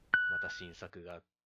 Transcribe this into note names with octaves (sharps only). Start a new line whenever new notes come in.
F#6